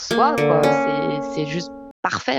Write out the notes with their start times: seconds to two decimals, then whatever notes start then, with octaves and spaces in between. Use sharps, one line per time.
0.11 A#3
0.38 D3
0.63 C#4